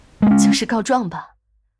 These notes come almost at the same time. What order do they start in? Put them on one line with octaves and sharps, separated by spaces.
G#3 A#3 C#4